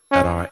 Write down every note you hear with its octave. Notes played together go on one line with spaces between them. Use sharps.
C#4